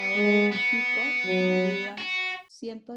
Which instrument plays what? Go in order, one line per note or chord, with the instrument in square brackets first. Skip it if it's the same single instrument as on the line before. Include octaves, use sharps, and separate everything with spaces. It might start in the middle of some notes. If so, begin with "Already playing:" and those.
Already playing: [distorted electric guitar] B3
[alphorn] G#3
[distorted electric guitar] B3
[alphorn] F#3
[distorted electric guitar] F#4